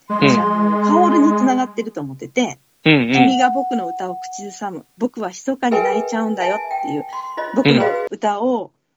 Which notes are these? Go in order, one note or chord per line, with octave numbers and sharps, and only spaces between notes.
G#3 C6
F#5
G#4 A#4 B4 E5 G5 G#5
E5 G#5 A5
G5
C6
F4 C5 D#5
F#4 G#4 B4 C5 D#5 F5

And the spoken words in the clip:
うん。私、あの、薫につながってると思ってて、うんうん。君が僕の歌を口ずさむ、僕は密かに泣いちゃうんだよっていう、僕の歌を、